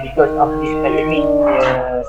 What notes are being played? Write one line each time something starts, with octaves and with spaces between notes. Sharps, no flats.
D#3
D4